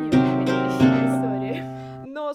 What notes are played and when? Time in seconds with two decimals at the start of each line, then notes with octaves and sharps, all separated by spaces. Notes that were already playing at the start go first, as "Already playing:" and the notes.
Already playing: D#3 D#4
0.12 C3 F#3 C4 G4 A#4
0.46 F#3 C4 G4 A#4
0.80 C3 A#3 D4 A4